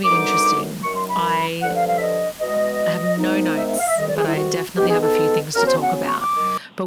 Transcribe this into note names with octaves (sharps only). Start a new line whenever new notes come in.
F#2 D3 G3 B3 D#4 D6
F#2 D#3 F#3 C#6
C6
B5
G2 D3 F3 F#5
F5
F5
E5
D#5
E2 B2 G#3 D#5
G#2 D#3 G#3 B3 D#4
E5
E5
F5
E5
F2 C3 D#3 G3 D#5
D5
G#4
E4
F#4
B2 G#3 B3 D#4 G4
G#4
A4
C#3 F#3 B3 A#4
C5
F#5
C#6
D6
D#3 F#3